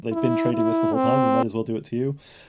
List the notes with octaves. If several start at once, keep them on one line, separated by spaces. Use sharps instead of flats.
E4
E4
C4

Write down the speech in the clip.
They've been trading this the whole time. We might as well do it to you.